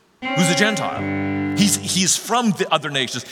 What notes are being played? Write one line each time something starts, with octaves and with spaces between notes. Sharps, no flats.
C4 C#4
G2 D3